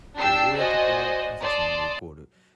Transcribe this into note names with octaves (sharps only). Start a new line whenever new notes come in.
D4 G4 G5 E6 C7
F#4 C5 D5 D#5 G#5
D5 A5 C6 D#6